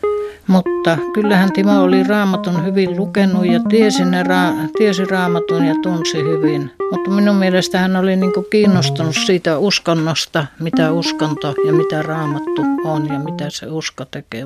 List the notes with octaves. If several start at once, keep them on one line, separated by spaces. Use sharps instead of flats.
G#4
F4
F4
C#4
D#4
F4
D#4
C#4
C4
G#3
G3
F3
G3
G#3
A#3
G#3
C4
C#4
C4
C#4
C#4
D#4
G4
G#4
G4
G#4
G4
C#4
D#4
D#4
F4
G4
G#4
G4
D#4
F4
G4
F4
G#4
G#3
C3
C#3
C3
A#3
C4
C#4
D#4
D#4
G4
G4
F4
G4
G4
F4
F4
D#4
F4
D#4
C#4
F4
D#4
C#4
F3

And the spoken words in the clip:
Mutta kyllähän Timo oli raamatun hyvin lukenut ja tiesi, ne ra- tiesi raamatun ja tunsi hyvin. Mutta minun mielestä hän oli niin kiinnostunut siitä uskonnosta, mitä uskonto ja mitä raamattu on ja mitä se usko tekee.